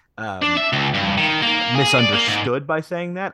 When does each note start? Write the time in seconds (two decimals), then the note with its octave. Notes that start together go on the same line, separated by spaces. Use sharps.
0.42 D4
0.57 E5
0.73 C#2
0.94 G2
1.18 D#3
1.42 A#3
1.75 G#4
2.00 D5
2.14 A#3
2.28 G#2